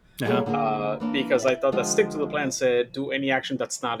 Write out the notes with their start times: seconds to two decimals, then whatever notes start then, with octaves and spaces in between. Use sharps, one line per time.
0.25 F#3 G3 A#3 F4 G#4 A4
0.46 D3 A#3 G#4 A#4
1.00 E3 A#3 D4
1.39 D5 E5
1.72 D3 F3 G#3 F4 G4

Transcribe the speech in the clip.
Yeah. uh, because I thought that Stick to the Plan said do any action that's not